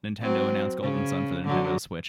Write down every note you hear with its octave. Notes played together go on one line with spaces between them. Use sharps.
F#3 C4
C#3
D3 F#3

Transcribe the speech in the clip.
Nintendo announced Golden Sun for the Nintendo Switch.